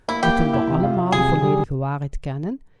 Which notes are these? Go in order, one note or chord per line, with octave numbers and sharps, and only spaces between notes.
A#3 E4
A#3 G4
E4
E4
C3
F4
F4
C3 G#4
G3
G3